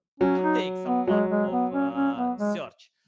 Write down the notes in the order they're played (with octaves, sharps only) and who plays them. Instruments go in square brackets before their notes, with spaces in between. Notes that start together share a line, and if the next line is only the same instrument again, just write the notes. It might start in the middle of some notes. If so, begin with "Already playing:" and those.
[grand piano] F#3 [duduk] C#4
[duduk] D#4
B3
[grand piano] F#3 [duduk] G#3
[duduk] G#3
B3
C#4
C#4
B3
G#3